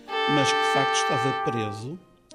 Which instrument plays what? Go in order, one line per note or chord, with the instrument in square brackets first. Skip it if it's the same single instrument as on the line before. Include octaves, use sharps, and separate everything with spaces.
[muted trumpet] G4 [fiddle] A4